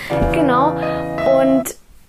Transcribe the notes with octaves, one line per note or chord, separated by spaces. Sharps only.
E2 C#3 E3 D5
D#5
E5